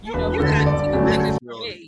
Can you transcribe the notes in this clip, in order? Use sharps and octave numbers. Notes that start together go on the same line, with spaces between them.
E1 B4
D2 D3 A4
G1 D5
F#2 D3 F#3 A3